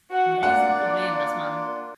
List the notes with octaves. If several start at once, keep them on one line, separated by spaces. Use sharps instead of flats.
F#4 F#5
A#3 D4 F4 D5 F#5